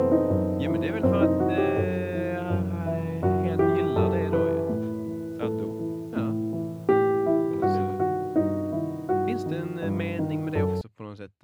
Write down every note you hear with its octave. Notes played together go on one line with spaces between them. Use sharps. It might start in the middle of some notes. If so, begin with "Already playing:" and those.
Already playing: F#2 E3 A3 B3 C4
D#4
F#2
E3
F#2 C4
D#4
E3 F#4
G4
F#2 A4
E3
F#2
E3 E4
F#2 F#4
E3 G4
F#2 A4
E3 B4
A2
E3
A2 A4
E3
A2
E3
A2 G4
E3 E4
G2 F#4
D#3 F#4
G2 D#4
D#3 E4
G2 F#4
D#3
G2
D#3
F#2 A4